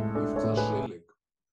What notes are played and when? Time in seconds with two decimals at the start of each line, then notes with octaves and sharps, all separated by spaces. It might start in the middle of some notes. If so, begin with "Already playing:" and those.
Already playing: A2 G#3 A4
0.15 D4 A4
0.36 A4 C#5
0.43 A2
0.57 G#4 B4